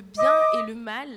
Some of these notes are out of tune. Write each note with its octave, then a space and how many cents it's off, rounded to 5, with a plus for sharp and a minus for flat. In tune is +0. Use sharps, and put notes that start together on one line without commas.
D#5 +25 D6 +20